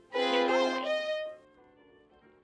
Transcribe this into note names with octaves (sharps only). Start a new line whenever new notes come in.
C4 F4 G#4 B4
C5
D#5